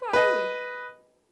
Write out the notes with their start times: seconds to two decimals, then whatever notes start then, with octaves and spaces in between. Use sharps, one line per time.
0.13 B4 D#5